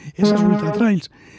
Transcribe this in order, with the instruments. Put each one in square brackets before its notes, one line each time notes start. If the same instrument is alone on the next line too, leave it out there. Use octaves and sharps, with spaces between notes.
[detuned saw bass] G#3